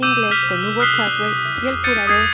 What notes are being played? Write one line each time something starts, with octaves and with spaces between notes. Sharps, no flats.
D6 E6 G6 D#7 E7 F#7
F6 G6 B6 F7
D#6 F6 F#6 B6 C7 G7
G6 A6 C#7 D#7
D#6 G#6 C7